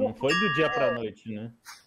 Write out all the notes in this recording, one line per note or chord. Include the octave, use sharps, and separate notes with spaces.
D6 G#6 A#6 E7 F7